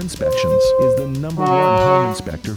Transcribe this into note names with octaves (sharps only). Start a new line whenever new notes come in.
C5
F#3